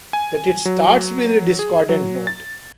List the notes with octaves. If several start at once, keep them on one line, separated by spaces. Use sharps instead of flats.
G#5
F#3
G#4
F#3
A6